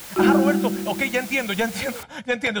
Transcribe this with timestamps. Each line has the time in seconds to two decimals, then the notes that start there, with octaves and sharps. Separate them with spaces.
0.16 G3 G#3 E4 F#4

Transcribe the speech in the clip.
Ajá, Roberto, ok, ya entiendo, ya entiendo, ya entiendo.